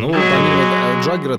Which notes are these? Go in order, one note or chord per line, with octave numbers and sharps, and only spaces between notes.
F#3 G#3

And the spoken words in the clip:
ну, помимо э, Джаггера,